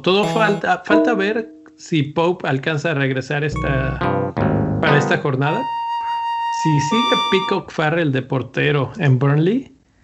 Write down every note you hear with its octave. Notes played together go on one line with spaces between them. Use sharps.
E3
D#4 A#4 E5 B5
B1 D#3 C#6
G2 C3 F3 B4
G#1 D#2 A2 G3 G#3
F3 G3 B3 D#4 A#4 G5
A#5
D6